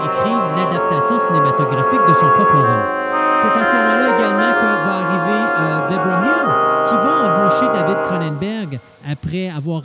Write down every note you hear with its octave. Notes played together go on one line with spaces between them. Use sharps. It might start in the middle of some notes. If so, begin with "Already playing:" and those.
Already playing: C3 D#3 F#3 C4
C5
C#5
F2 C3 F#3 A#3 C#4 C#5
C#5
C#5
G#2 F#3 C4
D#4
F4
A#4
D#4
F4
G#2 F#3 A#3 C#4
F4
F#4
F4
C3 D#3 G#3 C#4 D#5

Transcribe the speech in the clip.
écrive l'adaptation cinématographique de son propre roman. C'est à ce moment-là également que va arriver euh, Deborah Hill, qui va embaucher David Cronenberg après avoir